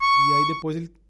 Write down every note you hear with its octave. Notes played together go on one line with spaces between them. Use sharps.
C#6